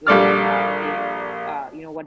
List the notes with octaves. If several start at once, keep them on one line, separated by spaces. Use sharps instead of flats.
A#1 G3 A4 D5 F6